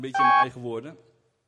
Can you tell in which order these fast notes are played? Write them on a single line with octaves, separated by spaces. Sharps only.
G5 C#6 G#5